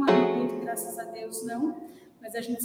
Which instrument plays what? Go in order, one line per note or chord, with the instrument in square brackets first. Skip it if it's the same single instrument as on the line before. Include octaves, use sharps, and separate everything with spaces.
[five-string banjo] F3 F#3 A3 F#4 G#4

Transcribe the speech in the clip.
Manuel Bento, graças a Deus, não, mas a gente